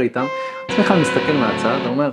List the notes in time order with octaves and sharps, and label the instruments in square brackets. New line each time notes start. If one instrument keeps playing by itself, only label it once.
[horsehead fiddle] C5
[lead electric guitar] F#3 C4 [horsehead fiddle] B4
[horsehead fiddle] A3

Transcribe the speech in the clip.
איתם. אז מיכל מסתכל מהצד, הוא אומר,